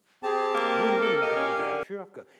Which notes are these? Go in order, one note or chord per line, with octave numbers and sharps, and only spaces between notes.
C4 G4 G#4 A5
A#3 A#4
A4
G4 D#5 F5
C#4
D3